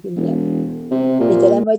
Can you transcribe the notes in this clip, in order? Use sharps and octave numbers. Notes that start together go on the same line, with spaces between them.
E1
C3
A#2